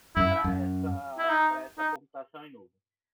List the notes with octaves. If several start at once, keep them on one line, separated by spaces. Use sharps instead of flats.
F#2 E4
F#2
E4
D#4
D#4